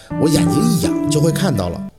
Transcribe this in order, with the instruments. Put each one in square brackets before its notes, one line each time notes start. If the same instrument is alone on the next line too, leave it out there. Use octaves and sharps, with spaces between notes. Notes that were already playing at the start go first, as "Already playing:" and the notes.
[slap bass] E3 [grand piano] D4
[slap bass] E3
[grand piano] G4
[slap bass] E3
[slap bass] D4 [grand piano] E4
[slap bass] D3
G3
G3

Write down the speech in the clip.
我眼睛一仰就会看到了，